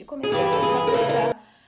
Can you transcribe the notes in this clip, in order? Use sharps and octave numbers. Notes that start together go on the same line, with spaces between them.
G#4
G2 E3 G4
A4
G#4
A#4
D2 C#3 E3 A4
A#4